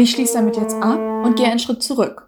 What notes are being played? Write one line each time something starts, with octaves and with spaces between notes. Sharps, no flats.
A#3
A3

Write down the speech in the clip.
ich schließe damit jetzt ab und gehe einen Schritt zurück.